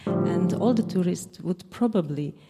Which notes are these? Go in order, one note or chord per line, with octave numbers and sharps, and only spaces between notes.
A2 D3 F3 G3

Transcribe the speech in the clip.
and all the tourists would probably